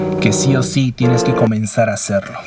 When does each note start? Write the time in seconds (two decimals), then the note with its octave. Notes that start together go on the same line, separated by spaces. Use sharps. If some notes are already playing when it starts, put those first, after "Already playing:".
Already playing: G2 D#3 F#3
1.02 F3 A#3 C#4 E4 A4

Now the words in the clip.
que sí o sí tienes que comenzar a hacerlo.